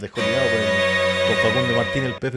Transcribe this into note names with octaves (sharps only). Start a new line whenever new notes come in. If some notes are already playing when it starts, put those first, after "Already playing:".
F#2 B4 C#5 D#5 A6 A#6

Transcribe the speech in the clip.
dejó tirado con el con Facundo Martín, el PF,